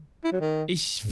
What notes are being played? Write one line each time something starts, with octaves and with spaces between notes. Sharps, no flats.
E4
F#3
D#3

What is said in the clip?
Ich Weak.